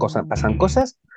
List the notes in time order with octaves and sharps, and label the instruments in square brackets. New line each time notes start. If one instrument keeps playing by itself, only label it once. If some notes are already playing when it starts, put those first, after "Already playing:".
Already playing: [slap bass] D#3
D2 C3 E3
E3
D3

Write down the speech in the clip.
pasan cosas,